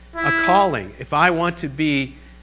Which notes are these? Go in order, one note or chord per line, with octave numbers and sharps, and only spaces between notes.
E4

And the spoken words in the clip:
a calling. If I want to be